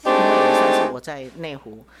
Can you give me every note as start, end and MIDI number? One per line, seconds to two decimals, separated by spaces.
0.05 0.86 56
0.05 0.86 57
0.05 0.86 60
0.05 0.86 62
0.05 0.86 63
0.05 0.86 67